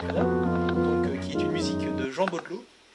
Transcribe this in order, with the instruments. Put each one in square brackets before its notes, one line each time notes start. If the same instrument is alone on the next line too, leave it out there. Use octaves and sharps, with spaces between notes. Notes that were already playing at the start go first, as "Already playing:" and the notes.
Already playing: [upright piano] F2
[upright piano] F3 B3 [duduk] F#4
[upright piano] F2 [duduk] F4
[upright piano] F3 B3 [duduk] F4
[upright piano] F#2
[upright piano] D#3 G#3 [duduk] F4
[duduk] F4
[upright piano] F#2 [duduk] D#4